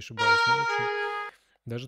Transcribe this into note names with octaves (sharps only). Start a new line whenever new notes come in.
A#4
G#4